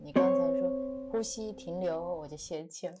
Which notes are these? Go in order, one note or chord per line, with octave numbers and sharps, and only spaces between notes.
C4 C5 C#5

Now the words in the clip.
你刚才说呼吸停留我就泄气了。